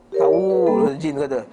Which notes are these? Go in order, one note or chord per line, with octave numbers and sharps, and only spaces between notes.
G4 A#4 C#5
D5
G#4 B4
G3 A#3 A4 B5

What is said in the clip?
Tahu, kata, jin kata.